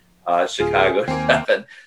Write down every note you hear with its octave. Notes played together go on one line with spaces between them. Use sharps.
D1 F4 G#4
D#2 A#3 C4 G#5